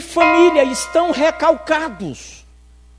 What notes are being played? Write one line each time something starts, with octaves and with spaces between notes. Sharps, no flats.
D#5 F5 B5 C6 C7 D#7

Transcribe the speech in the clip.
família estão recalcados.